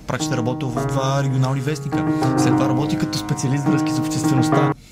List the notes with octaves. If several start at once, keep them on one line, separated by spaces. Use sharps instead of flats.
D#3
C#3
D#3
D#3
C3
G#2
G#2
D#3
D#3
D#3
C#3